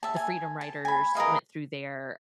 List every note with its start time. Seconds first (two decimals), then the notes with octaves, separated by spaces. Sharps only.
0.03 E5 A5
0.16 G#5
0.61 A5
0.85 G#5 B5
1.15 A#4 B4 D#5 F5